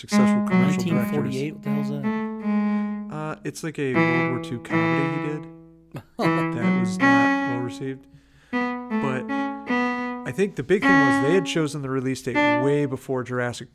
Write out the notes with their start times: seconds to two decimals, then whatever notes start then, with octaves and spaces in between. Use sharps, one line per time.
0.12 G#3
0.50 F#3
0.89 G#3
1.65 G#3
2.03 A3
2.41 G#3
3.94 E3
4.71 E3
6.23 E3
6.61 F#3
7.00 C#4
8.53 B3
8.91 A3
9.29 C#4
9.68 B3
10.82 C#4
12.35 D4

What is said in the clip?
successful commercial directors. 1948. What the hell's that? Uh, it's like a World War II comedy he did. that was not well received. But I think the big thing was they had chosen the release date way before Jurassic